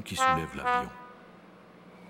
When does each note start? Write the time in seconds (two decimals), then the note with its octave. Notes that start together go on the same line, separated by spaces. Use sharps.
0.19 C4
0.64 B3